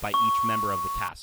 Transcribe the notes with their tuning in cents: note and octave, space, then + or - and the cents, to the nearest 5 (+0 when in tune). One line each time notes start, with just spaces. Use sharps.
C#6 +5